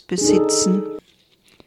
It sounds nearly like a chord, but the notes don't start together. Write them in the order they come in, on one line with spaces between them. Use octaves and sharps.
G#4 D4 D#4 A4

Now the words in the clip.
besitzen.